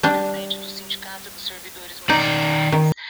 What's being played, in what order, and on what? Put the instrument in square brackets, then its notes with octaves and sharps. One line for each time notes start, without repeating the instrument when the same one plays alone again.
[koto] G3 D4
[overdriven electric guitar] D#3 D5 [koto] D#4
[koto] D#3